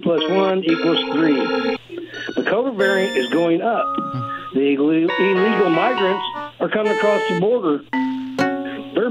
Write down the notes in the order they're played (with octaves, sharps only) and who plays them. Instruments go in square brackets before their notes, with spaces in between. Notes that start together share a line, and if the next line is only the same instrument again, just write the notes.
[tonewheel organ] D#4 A#4 C#6
C4 A4 A#4 G#5 F6
F#6
[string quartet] A#3 A6 [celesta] C5
[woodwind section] C#4 D#6
[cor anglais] B4 [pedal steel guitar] C#5 A#5
[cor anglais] F#4 [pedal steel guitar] G#4 A#4 D#5
[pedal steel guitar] E4
A#5 B5
[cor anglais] D4
[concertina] A4
[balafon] C4
[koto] C#4 F#4